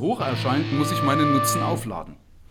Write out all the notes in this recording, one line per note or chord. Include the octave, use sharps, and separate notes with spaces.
A2 E3
D5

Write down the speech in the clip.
hoch erscheint, muss ich meinen Nutzen aufladen.